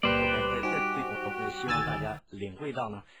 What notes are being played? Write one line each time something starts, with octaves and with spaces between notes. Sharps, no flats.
C#2 A#2 G3 A#3 G4 B4 C5 D5
D#4 F#4 G4 C5 G#5
A#1 D3 D#3 G#5 E6 A6